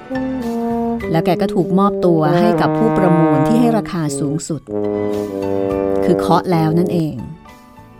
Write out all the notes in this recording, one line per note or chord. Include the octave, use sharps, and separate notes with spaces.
C4
A#3
G3
G#3
G3
F3
D#3
C#3
G#2
G2
G#2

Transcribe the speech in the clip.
แล้วแกก็ถูกมอบตัวให้กับผู้ประมูลที่ให้ราคาสูงสุดคือเคาะแล้วนั่นเอง